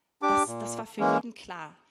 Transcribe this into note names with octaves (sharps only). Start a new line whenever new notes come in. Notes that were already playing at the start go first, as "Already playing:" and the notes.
D4 G4 D6
A#2
E3 G#3 A#3 C#4